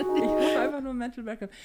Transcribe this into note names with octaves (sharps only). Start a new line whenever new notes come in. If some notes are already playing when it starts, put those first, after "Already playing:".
Already playing: F#4 G#4
D#4
D#4
F#4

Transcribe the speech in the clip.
Ich habe einfach nur Mental Breakdown.